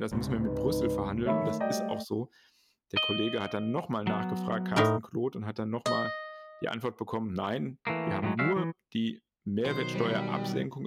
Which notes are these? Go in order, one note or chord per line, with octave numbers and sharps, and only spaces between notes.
C#2 G#2 C3
D2 D#4 B4
D#3 A3 C#5 E5 B5
F#3 G3 D5 D#5 G5
D#5
F#3 B3
A2 D#4 A#4
D#5
E3 A3 A#3
A2 C3 F3 F#3 G#3
F#3 G#3 F#4 E5 F5
E3
B2 D#3 F#3 C5
G3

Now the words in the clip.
das müssen wir mit Brüssel verhandeln und das ist auch so. Der Kollege hat dann nochmal nachgefragt, Carsten Kloth, und hat dann nochmal die Antwort bekommen, nein, wir haben nur die Mehrwertsteuerabsenkung